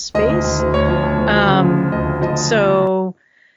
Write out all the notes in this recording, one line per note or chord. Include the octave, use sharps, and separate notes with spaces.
D2 D#5
D2
D2
D2
D2 C#5
F3
D2
D2
D2
C#3
F3
F3
D2 D#5
D2
F3 D#5